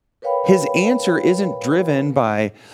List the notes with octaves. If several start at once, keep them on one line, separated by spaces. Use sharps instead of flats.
A#4 B4 C#5 F5 G5 B5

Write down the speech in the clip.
his answer isn't driven by,